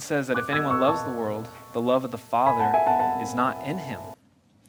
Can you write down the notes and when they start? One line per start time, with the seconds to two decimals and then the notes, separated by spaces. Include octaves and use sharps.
0.34 D6 F#6
0.52 E6 G#6
0.71 C#6 E6
0.88 A5 C#6
2.46 G#5 B5
2.60 F#5 A5
2.74 E5 G#5
2.86 F#5 A5
2.99 F#5 A5